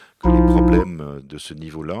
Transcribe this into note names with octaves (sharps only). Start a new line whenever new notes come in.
B1 F3 D#4 E4